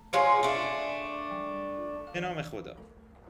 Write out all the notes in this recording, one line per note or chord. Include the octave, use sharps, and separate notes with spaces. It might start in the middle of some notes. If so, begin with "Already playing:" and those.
G#3 F4 C#5
A3 D4